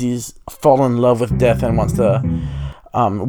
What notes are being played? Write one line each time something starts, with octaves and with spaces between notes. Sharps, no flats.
C2 C3 F#3 G3
G1 C2 E3 F#3
G3 A#3
C3
D#2 G#2 E3 B3
C#2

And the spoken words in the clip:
he's fallen in love with Death and wants to um,